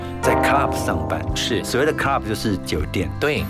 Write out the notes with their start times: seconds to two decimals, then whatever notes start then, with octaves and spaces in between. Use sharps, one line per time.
0.23 D#2 C3 A#4